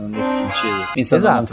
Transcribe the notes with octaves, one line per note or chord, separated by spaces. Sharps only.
C4 D4 D#4
F5 G#5 C6 D#6 F6 F#6